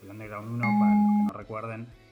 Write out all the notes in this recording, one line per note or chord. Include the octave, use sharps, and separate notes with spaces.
G#3